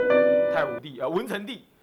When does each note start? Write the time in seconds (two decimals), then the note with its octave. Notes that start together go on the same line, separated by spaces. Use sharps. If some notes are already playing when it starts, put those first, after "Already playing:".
Already playing: B4
0.10 D5